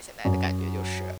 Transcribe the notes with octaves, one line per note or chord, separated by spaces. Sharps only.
F#2